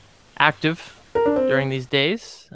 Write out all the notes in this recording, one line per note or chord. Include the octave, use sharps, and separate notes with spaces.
A#4
D4
C4